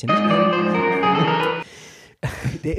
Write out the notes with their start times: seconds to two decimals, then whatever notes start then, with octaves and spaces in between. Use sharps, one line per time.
0.09 G#2 D#5
0.25 F3
0.30 D5
0.41 F3
0.53 C5
0.58 G#2
0.74 F#2 A#4
0.91 F#2
1.03 C#3 G#4
1.15 A4
1.24 E3 A#4
1.40 B4